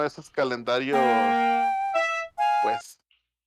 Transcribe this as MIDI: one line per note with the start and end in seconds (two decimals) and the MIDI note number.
0.93 1.65 58
0.93 1.99 79
1.94 2.22 76
2.38 2.78 77
2.38 2.74 80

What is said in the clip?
de esos calendarios pues